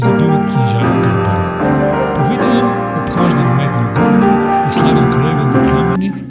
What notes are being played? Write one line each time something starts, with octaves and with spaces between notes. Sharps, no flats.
G2 G3 A#3 A#4
G4
A#4
F1 F2 C3 F3
D2 D3 G3 C4 D5
D5
A#4
C5
G4
A#1 A#2 G3 C4
A#1 A#2 F3
F2 D3 A#3 A#4
G4
G4
D2 C3 F3 A#3
D2 C3 G3 C4